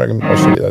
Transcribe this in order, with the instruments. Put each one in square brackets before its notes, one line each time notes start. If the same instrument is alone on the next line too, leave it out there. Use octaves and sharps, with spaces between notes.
[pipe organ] A2 F#3 C4 D#4 [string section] C3 D#3